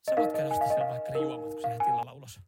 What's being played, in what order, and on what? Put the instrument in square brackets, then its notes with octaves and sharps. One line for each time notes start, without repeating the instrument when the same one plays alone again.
[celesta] D#5
D#4 A#4 F5
D#5
G#5
F5
D#5
F5
D#4 A#4
F5
G#5